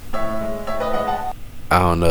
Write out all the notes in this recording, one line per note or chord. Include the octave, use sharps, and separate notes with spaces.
A2 C#5 E5
G#3
A2 C#5 E5
B4 D#5
G#3 D#5 F#5
F#5 A5